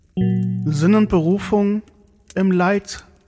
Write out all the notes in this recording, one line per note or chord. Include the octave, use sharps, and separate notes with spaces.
A#2 F#3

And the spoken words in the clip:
Sinn und Berufung im Leid